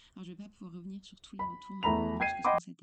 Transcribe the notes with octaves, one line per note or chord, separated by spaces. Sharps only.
B5
E2 A3 A#5 B5 F7
G5 G#6 C7 D#7
D#5 F#5 G5 B5 C6 D6